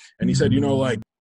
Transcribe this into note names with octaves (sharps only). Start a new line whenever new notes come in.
F#3
C3
A2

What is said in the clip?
And he said you know like